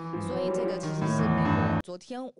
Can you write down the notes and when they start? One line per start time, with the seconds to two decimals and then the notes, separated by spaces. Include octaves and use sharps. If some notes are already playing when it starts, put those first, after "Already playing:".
Already playing: E3
0.13 F3
0.31 F#3
0.48 G3
0.65 F3
0.83 D#3
1.02 A2
1.19 E2
1.45 G2